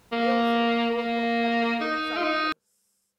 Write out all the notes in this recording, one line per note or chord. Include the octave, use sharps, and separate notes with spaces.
A#3
A#3
D#4
F4
D#4